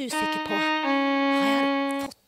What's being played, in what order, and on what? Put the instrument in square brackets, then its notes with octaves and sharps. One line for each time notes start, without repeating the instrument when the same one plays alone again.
[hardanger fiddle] D#4
D#4
C#4